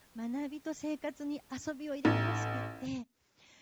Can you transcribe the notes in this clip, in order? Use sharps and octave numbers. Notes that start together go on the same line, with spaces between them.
A1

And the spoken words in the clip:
学びと生活に遊びを入れてほしくって、